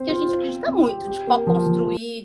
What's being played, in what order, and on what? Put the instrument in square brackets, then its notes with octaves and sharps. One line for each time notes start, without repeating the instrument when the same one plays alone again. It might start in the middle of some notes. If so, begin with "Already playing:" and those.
Already playing: [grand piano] C4 C5
F4
C5
C4
C4
G4
G4
A#3
F3
F3